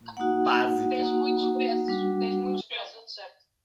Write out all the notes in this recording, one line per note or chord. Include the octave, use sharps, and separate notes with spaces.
A#3 D#4 F#4 F#5
A#3 D#4 F#4
G3 D4 F#4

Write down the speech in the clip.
básica. Tens muitos preços. Tens muitos preços de t-shirt.